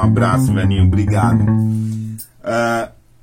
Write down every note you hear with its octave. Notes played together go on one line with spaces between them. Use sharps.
A2
A#2
C3
G#2
G2
F#2
G2
G#2
A#2
A2
G#2
A2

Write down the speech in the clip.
abraço, velhinho, obrigado. Ah,